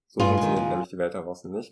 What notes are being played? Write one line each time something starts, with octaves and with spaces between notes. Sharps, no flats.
G2 F4 G#4
G#3
D#3
D#2